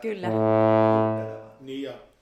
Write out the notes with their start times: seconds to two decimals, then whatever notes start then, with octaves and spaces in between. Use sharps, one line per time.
0.24 A2